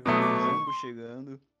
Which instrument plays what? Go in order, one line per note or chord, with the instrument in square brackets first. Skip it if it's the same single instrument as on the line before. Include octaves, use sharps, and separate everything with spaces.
[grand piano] B2 F#3 A3 [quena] D#6
[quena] D6
C#6
C6